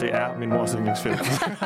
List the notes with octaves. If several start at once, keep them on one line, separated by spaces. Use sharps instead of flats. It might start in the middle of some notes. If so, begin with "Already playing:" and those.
Already playing: A#2 F3 C#5
D#5
A#2 F3 D#5
F#5